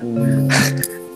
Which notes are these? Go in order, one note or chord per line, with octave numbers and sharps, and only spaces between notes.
C#3 C4